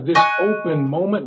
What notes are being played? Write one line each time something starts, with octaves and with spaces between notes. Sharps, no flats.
D#5 G#5 C#6 F#6